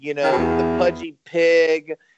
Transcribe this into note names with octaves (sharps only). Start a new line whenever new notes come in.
D#3
B2
E2